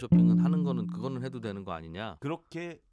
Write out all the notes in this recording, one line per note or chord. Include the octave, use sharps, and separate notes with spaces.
F3 D4